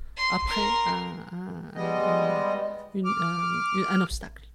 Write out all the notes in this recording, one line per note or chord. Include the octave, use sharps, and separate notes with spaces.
C6
A#4 C6
G3 G#3 B3 D#5
D6 F6